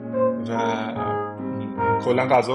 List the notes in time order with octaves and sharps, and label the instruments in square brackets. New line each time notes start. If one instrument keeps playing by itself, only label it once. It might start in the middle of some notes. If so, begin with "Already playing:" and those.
Already playing: [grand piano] A#2 G#3 C#4
[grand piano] A#2 [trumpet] C5
[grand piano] G#3 C#4 [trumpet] A#4
[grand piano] G#2 [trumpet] G#4
[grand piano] G3 C4
[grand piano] G#2 [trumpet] A#4
[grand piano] C4